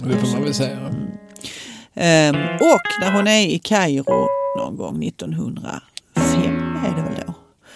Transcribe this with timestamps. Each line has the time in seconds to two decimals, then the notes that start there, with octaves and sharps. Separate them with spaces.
0.11 G3 G#3 C#4
2.34 E3 F3 F4
2.60 F5
2.85 G#4
3.05 G#4 B4 C5 E5
4.07 C#5 B5
6.17 E2 C#4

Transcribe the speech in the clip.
Det får man väl säga. Mm. Ehm, och när hon är i Kairo någon gång 1905 är det väl då.